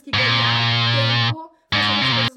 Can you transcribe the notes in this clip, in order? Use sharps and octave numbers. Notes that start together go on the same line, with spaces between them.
G#2
A#2
G#2
C3
A#2